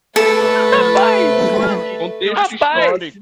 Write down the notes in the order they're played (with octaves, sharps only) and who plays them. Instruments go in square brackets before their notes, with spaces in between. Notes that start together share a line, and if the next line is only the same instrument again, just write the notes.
[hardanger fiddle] A3 B4 [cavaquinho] A4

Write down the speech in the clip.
Ah, Rapaz! contexto Rapaz, histórico.